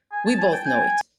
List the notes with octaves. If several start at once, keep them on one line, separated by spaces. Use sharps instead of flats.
G#5
A5
G#5
G5
G#5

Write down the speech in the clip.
We both know it.